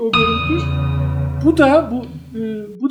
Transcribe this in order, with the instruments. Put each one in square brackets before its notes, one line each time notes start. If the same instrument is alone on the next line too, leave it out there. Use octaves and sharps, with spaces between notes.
[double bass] E2 C#3 [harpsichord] D#6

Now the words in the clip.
o görüntü bu da bu e, bu